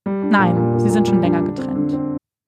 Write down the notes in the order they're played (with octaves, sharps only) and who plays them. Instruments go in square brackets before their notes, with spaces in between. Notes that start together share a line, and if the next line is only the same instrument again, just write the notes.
[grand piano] G3
D4
A#2
A#2
A#2
A#2
G3
D4
D3
C4
D3
C4